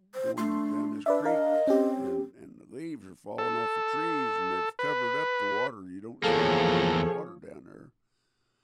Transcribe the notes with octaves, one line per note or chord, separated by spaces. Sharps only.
C5
A3 D4 C6
D4 B4 D5 E5
A#4 D#5 F5
C4 C#4 G4
A4
B4
E2 F3 A#3 G#4 A4 C#5